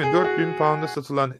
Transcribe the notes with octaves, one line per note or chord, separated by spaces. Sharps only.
G#4
F#4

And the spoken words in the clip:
ya 4000 pound'a satılan